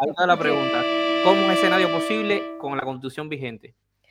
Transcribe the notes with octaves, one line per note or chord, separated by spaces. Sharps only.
E4 D5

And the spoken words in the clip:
Ahí te hago la pregunta. ¿Cómo es escenario posible con la constitución vigente?